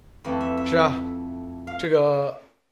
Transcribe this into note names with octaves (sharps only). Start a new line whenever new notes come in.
F2 E3 A3
E5
E5
F5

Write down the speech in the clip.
是啊，这个